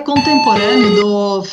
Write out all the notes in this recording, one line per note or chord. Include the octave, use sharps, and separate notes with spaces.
A5
G#4
G#4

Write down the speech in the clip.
contemporâneo do